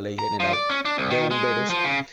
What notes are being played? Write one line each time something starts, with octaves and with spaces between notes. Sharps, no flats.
A#5
F3
D5
C#4
D4
C2
D#3
G#3
F3
C#3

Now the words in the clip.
ley general de bomberos,